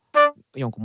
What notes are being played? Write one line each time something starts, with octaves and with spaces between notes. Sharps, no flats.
D4